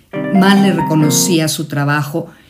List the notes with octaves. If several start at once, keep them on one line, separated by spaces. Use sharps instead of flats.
C3 D#3 G3 D5
D5
F5
G5
C3 D#3 G3 G5
A#5
C3 F3 A#3